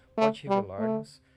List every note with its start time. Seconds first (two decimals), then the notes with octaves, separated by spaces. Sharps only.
0.18 A3
0.48 G3
0.79 A3